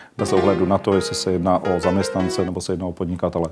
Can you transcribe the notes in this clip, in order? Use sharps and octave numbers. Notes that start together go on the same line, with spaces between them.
C#3 F3 G#3 G4
F#4
F4 G4
G#4 A#4
G#4 A#4
A4 B4
A#4 C5
E4 F#4